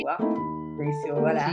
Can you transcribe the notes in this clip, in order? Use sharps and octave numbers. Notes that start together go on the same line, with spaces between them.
A3 A#3 C4 D#4 E4
D#2 B5
A4 A5
A#4
A3 A#3 G4 A#4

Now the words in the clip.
tua, benissimo qual è.